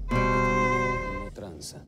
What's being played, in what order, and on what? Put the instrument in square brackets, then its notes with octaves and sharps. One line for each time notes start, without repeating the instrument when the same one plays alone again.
[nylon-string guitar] B2 G3 [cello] C5